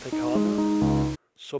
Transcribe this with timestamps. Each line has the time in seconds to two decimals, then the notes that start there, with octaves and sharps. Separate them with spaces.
0.12 D#4
0.35 G#3
0.58 D#4
0.81 C#2